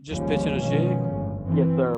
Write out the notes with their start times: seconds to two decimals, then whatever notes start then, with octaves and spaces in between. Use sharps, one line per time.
0.10 G1 D#2 F3 G3 G#3 C#4
0.61 B2 D#3 F3 G#3 C#4
1.09 G1 A2
1.44 F#2 E3 C4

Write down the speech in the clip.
Just pitching a jig? Yes, sir.